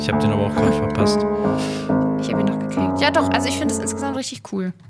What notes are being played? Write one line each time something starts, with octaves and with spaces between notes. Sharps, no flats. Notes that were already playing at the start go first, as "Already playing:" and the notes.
Already playing: D2
D2
D2
G#3
G#1
G#1
G#1
F#2
F#2
A3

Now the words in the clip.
Ich habe den aber auch gerade verpasst. Ich habe ihn noch gekriegt. Ja, doch. Also ich finde es insgesamt richtig cool.